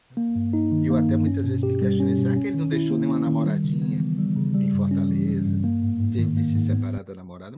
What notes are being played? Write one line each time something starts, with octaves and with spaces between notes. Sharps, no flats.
A#3
G2
D#4
D#3
A#3
G2
C#4
B2
G4
G3
C#4
B2
C#4
D#3
E4
A#3
C#4
D#3
G3
C#3
B3
E3
G3
C#3
G3
G2
C#4
E3
G3
G2
A#3
G#2
G#2
D#3
A#3
G#2
B3